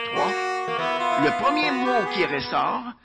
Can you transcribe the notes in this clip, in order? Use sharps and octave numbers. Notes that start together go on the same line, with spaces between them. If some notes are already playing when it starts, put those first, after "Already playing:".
Already playing: A#3
F#4
A#3
B3 E4
F4
E4
F4
F4
B3 F#4
G4
G#4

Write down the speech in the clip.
3, le premier mot qui ressort,